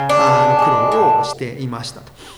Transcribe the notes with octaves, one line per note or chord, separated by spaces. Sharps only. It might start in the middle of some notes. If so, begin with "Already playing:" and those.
Already playing: C#3
D4
B3
G#3
A2